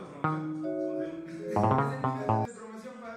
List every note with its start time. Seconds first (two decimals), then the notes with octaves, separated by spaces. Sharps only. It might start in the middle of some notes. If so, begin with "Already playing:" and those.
0.24 D#3 D#4
0.63 F#4 C#5 E5
1.02 E4
1.39 G#4 C5
1.56 G#2
1.63 A2
1.71 C3
1.78 C#3 C#4
2.04 C3
2.17 G#4 D#5 F#5
2.29 A2